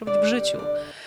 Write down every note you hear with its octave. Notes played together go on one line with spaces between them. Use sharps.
D3 D5
G3 D5
D3
D5